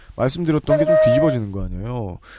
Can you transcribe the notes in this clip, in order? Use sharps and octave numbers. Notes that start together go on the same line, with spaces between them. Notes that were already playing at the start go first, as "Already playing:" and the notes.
D#5
D5
D#5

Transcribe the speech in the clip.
말씀드렸던 게 좀 뒤집어지는 거 아니에요.